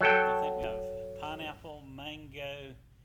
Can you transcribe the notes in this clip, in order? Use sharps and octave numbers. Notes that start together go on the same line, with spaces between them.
F#3 A4 G5